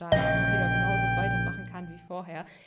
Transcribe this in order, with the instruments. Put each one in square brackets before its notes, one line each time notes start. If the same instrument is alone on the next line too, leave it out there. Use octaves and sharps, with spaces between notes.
[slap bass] A#1 C#3 [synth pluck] D#5 [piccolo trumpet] G5